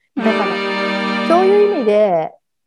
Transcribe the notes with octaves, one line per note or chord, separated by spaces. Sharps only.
G3 A#3 D#4 D5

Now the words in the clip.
だから、そういう意味で